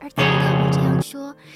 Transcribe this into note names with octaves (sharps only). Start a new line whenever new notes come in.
F2 C#3 G#4 C#5